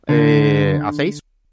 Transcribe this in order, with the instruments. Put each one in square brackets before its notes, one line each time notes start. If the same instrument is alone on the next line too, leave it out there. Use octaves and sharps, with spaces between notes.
[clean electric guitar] D3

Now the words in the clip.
Eh, hacéis.